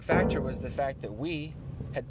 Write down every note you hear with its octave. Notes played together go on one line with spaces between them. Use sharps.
A1 D#2 G3 A3 B3 A#4